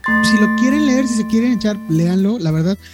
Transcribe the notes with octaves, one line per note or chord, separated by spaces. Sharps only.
A3 C6 A6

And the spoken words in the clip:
si lo quieren leer, si se quieren echar, léanlo, la verdad.